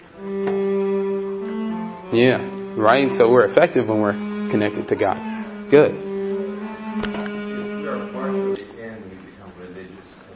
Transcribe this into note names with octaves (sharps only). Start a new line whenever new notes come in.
G3
A3
F3
F#3
G3
G#3
A3
G#3
G3
G3
G#3
A3
G#3
G3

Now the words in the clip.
devoted to it makes that impossible. Yeah, right? So we're effective when we're connected to God. Good. If we are partially in, we become religious